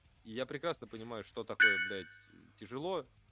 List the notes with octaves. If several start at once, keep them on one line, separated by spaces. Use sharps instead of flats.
F#6 G6 A6 C#7 F#7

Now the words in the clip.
И я прекрасно понимаю, что такое, блядь, тяжело,